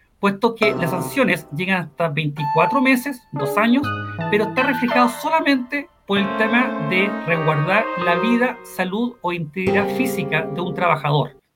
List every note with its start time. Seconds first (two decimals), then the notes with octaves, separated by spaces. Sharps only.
0.62 B1 C3 E5
2.36 A5
3.36 D4 G#4
3.83 G#2 D#6 F#6
4.18 E3 A5
4.56 A5 F#6 G6 B6
4.88 D5 E5 A5 A#5 C6
6.16 A3 A#3 C#4 C5
6.94 D#4
7.30 D#4 G4 C#5
7.71 C5
8.01 F#3 A#4 D#6
9.66 C#3 G3 A#3 C4 G4 G#4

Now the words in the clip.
puesto que las sanciones llegan hasta 24 meses, dos años, pero está reflejado solamente por el tema de resguardar la vida, salud o integridad física de un trabajador.